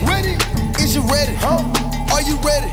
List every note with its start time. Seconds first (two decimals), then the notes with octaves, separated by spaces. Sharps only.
0.01 C#2 G#2
0.53 F1 D#2 A#2 A3
0.78 C2 F2 G#2 A3
1.50 D2 A#3 B3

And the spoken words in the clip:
Ready. Is you ready? Huh? Are you ready?